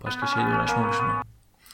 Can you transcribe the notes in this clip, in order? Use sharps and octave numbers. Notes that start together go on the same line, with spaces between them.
B3
C#4
C#4
B3
C#4
A#3
B3
B3